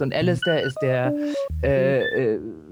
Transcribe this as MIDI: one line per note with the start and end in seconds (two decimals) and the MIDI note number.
0.21 0.38 47
0.42 0.71 90
0.76 0.95 75
1.05 1.34 62
1.34 1.47 73
1.50 1.71 39
1.77 1.92 54
2.01 2.18 93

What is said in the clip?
Und Alistair ist der äh, äh,